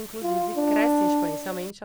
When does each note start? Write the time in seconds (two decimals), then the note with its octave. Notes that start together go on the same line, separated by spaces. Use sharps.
0.22 F4
0.57 D4